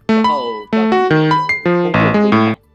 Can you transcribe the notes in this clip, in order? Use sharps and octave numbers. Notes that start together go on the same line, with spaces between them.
A3
B5
A3
F#4
D#3
B5
C7
F3
A1
G#3
A2